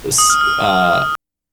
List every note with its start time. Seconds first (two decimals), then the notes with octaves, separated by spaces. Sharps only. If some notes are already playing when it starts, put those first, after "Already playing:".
0.18 D#6
0.30 F6
0.41 F6